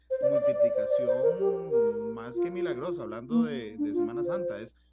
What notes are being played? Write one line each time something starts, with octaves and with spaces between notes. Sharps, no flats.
C5
D5
D5
D5
D5
C5
D5
C5
A#4
G4
A#4
F4
F4
A#3
D4
F4
C5